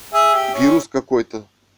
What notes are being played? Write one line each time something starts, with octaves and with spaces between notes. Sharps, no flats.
G#4 E5
G4
C#4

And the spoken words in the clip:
вирус какой-то.